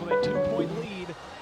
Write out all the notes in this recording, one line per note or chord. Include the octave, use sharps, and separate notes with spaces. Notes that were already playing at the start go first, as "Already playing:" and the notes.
Already playing: G2
B4
D3 F#3
C#5
E3